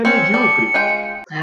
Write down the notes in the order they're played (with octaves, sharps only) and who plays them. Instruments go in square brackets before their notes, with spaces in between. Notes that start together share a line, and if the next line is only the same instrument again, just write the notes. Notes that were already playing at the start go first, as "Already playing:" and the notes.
[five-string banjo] C4 C#4 [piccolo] C#7
[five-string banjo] G3 A4
G#3 F4 G5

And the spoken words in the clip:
é medíocre. É.